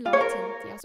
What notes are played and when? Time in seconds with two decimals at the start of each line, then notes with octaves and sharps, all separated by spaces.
0.06 F4
0.13 C#5
0.21 A#4